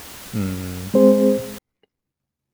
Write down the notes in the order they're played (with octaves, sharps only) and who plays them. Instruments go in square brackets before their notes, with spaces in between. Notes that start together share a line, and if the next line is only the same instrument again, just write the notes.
[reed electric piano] G#3 C4 G#4 C5